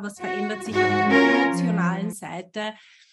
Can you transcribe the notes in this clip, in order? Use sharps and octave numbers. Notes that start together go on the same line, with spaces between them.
F#4
G#2 F#4
C#4 F4 A#4
F3